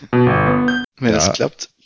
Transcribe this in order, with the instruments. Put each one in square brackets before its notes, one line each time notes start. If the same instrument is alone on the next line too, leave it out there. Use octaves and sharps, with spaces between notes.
[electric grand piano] B2
G1
B3
G6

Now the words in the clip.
wenn ja, das klappt.